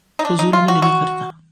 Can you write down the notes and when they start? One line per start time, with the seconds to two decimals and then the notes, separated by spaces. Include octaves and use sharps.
0.19 D#4
0.25 D4
0.39 D#4
0.53 F4
0.68 F#4
0.82 F#4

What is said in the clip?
فضول میں نہیں کرتا۔